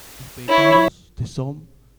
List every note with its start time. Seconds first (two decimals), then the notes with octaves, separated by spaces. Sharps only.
0.49 E4 C#5